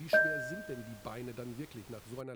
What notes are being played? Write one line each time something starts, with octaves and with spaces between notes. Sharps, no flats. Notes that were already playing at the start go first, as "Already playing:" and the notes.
D#5 G6